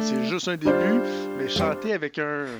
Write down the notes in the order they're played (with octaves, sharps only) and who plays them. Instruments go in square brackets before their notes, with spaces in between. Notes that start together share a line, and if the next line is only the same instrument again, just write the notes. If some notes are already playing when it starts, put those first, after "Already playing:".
Already playing: [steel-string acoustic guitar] A3 D4
[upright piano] G3 D4 F4 C5
[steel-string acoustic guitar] A3
G3 C4